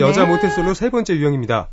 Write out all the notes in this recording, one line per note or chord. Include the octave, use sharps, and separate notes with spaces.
G#4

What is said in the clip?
여자 네. 모태솔로 세 번째 유형입니다.